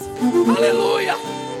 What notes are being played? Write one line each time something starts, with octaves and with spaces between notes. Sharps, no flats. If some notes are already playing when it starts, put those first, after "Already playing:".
B3
F4
A#3
A#4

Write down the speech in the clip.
Aleluia!